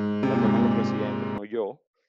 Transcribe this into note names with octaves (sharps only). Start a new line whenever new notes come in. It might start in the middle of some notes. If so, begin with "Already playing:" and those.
Already playing: G#2
C3
A#2
G#2
A#2